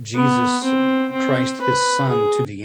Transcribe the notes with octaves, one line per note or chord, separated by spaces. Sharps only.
B3
C4
C4
B4
G#4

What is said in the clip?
Jesus Christ, his son, to the